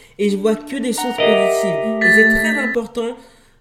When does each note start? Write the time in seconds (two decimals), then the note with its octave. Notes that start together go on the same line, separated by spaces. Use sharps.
0.21 D4
0.98 F#5 A#5
1.18 G4 A#4 D#5 E5
1.82 A3
2.01 A6 B6